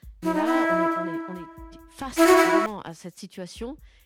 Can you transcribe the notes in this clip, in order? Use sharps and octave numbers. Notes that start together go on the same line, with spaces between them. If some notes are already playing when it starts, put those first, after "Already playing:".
E4
D#4
E4
E4
F#4
E4